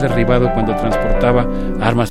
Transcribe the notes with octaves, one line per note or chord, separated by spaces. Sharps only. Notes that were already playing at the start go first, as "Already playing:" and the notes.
Already playing: F#1 E3 D5 F#5
F#2 C5 E5
F#1
G3 E5 G5
D4
D5 F#5
D2
C5 E5
D2
G2 B4 D5
C4
G2
F#3
D4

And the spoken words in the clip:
derribado cuando transportaba armas